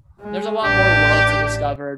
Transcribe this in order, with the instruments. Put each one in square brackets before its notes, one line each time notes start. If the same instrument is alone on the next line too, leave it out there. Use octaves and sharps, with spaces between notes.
[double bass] G#3
[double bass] A1 D4 [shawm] G4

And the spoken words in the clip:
there's a lot more world to discover.